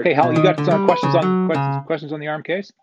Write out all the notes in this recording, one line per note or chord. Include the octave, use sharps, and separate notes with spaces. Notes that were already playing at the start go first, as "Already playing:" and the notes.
B2
D#3
D3
G3
B4
C#3
F#3
C#3